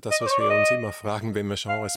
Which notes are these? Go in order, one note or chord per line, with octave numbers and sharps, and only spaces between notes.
D#5
D5
C5
C#5
D5
D#5
F5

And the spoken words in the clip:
das, was wir uns immer fragen, wenn wir Genres